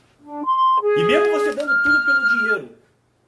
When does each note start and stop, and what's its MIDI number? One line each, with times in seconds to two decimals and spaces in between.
0.20 0.44 62
0.44 0.78 84
0.81 1.49 68
1.62 2.52 89